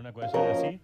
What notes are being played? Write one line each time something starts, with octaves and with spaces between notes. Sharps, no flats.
F5
F3 A#3 C#4 A#4 D#5